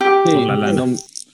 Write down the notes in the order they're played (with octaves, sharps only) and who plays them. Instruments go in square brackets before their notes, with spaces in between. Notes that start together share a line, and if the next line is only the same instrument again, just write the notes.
[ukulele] G4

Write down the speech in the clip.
Sí, por la lana. No,